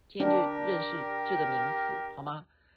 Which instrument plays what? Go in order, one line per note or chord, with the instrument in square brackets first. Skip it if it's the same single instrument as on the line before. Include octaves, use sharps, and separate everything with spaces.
[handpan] D4 [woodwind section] G4 A#4